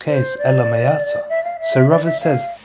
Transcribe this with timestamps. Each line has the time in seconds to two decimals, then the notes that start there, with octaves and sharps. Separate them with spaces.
0.08 C5
0.38 D5
1.29 E5
1.44 F5
1.60 E5
1.90 D5
2.05 E5
2.21 F5